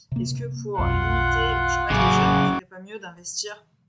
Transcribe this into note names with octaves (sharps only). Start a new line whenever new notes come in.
C3 A#3
B1 F2 B2 F4 F#5
A1 F#2 C#3 F#4 D6